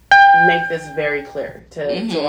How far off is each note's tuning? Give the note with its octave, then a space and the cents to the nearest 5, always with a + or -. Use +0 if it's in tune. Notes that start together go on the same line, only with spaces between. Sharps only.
G5 +25